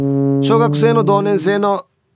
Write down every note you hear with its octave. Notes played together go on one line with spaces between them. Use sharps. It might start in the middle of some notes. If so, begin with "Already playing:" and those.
Already playing: C#3
D3
D#3